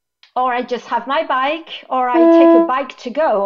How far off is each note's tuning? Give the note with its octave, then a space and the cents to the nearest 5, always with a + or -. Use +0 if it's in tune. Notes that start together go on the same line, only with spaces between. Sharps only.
E4 +20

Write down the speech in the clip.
or I just have my bike, or I take a bike to go.